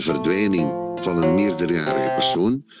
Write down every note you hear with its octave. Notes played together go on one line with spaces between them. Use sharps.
A3
F3
F4
F#3
C3
G4